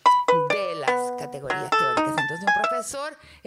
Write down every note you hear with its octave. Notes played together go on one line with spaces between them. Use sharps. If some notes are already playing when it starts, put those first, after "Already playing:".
B5
B4
D5
B3
F#3
A4
D#4
A5
G#5
E5